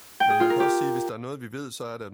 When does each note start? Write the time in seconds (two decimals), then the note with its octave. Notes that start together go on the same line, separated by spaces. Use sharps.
0.20 G5
0.30 G#4
0.40 F4
0.50 A#4
0.60 G4